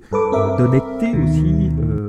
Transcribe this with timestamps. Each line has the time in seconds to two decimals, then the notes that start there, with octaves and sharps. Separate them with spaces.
0.11 G2 A4 B4 D6
0.32 C4 A#4 E5
1.13 D2 B2 D#3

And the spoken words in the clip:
euh, d'honnêteté aussi,